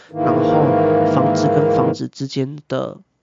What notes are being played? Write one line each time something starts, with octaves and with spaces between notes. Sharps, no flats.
G#2 D#3 E3 A#3